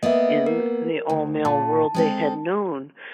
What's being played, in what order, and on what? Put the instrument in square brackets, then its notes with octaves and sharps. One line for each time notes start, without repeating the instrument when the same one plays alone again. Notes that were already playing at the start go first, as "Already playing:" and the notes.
[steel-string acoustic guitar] A#3 B3 [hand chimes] D#5 E5
[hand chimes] A#4
[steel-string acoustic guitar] D2
[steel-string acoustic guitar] A#2 [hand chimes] A5
[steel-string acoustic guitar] G#3 C4 A4